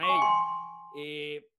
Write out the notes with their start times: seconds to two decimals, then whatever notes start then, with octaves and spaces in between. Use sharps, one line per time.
0.03 C#6
0.09 G#5
0.16 G5
0.22 C6